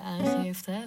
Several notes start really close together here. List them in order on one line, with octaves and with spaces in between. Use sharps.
D4 C#4 B3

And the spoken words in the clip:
aangeeft. Hè?